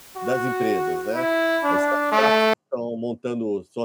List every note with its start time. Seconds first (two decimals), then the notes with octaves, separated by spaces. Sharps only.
0.17 F#4
1.14 E4
1.64 D4
2.12 A3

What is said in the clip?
das empresas, né? As startups que estão montando